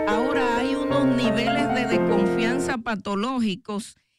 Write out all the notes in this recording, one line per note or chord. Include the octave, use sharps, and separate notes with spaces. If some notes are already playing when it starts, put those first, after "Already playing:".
Already playing: D#4 A4
A#4
C4
A#4
C4 C5
C3 C#5
A3 D#5
F5
A3
F#5
F3 C5
A#4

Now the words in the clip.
Ahora hay unos niveles de desconfianza patológicos